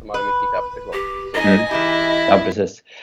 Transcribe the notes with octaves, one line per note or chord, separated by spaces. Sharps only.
B4
G4
D#4 D#5 G#5
E3 G#3 E4 G4